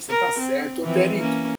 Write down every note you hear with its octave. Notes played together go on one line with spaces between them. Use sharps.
A#4
C4
E3 F3 C4
A#3 C#4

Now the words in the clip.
Você tá certo. Terito,